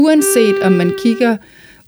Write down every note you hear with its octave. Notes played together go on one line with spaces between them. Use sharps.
G4